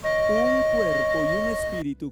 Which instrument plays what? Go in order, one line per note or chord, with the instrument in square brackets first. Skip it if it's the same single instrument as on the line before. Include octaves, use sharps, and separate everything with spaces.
[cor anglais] C#5 [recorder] D#5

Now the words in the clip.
Un cuerpo y un espíritu